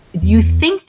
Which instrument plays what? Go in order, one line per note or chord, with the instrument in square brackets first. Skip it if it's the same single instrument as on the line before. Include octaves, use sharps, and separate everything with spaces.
[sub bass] E2